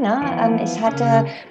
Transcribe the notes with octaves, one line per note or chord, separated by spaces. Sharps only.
E3 F3 B3
C#3 C#4 A#4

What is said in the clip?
Ne? Ähm, ich hatte